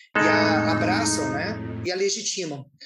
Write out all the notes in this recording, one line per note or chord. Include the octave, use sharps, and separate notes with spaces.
F2 A2 G#3 D#4 A4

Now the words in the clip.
e a abraçam, né, e a legitimam.